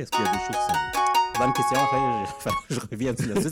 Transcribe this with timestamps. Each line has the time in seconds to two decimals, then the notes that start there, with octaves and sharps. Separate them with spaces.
0.12 F#4 D#5 A#5 D#6
0.25 G#5
0.33 F#5 A#5
0.53 D#5 G#5
0.69 G#5
0.74 F#5 A#5
0.93 F#4 D#5 G#5 C#6
1.14 A#5 D#6
1.34 G#5 C#6
1.55 G#5 C#6
1.74 G#4 C#5 G#5 C#6
2.49 C#6